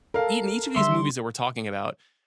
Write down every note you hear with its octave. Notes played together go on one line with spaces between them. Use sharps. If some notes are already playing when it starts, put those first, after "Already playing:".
A4 A#4 F5
D3 G3 E5 C6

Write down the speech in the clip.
in each of these movies that we're talking about,